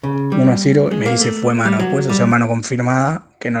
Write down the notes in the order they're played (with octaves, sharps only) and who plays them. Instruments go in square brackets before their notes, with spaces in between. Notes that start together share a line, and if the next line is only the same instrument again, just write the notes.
[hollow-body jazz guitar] C#3
G3
G#3
A#3
A3
G3
F#3
G3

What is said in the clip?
1 a 0, y me dice fue mano después, o sea, mano confirmada, que no